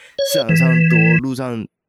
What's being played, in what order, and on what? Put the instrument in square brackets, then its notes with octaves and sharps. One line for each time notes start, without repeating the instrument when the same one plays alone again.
[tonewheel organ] C#5
E3